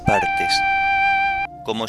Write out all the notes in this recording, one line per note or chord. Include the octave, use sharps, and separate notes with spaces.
G5
A5
G5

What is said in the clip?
partes, como